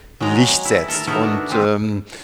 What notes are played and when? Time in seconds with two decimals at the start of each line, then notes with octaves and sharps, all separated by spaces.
0.20 F#3 G#3 G5 A#5
0.65 E4
0.88 A4 A#4 A#5
1.07 B3 D#4 E4 F#4 A4 A#4
1.23 D4
1.49 E3 B3 C4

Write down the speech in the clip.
Licht setzt. Und ähm,